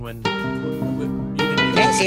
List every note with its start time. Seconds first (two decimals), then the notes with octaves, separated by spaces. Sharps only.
0.24 G3 A#4
0.44 C3
0.62 D#3
0.82 C3
1.00 G3
1.19 C3
1.39 D#3 A#4
1.57 C3 B4
1.76 G3 A4